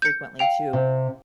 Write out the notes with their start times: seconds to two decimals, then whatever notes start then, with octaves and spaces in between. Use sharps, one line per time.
0.02 G6 C#7
0.39 F5 G5 F7
0.73 C3